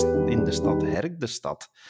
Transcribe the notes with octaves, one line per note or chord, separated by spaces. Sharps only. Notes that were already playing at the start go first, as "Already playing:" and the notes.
Already playing: E2 G4 B4
D#3 G3
E2
D#3 G3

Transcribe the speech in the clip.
in de stad Herk, de stad.